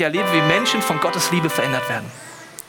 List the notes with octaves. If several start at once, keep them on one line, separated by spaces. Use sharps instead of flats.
C4 G4 B4 D5
A4 C5
G4 B4
B4 D5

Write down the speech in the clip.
erlebe, wie Menschen von Gottes Liebe verändert werden.